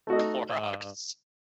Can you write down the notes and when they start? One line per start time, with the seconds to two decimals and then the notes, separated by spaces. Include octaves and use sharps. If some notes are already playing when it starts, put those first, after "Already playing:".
0.07 A3
0.10 F#4
0.13 D#5
0.15 A4
0.18 D#4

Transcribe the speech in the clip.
Clorox.